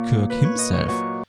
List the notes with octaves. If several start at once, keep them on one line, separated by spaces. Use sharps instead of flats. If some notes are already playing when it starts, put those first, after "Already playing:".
Already playing: A#2 A#3 C#5
B4
C#5
D#5
C#5
A#2 F#3 A#3 C#5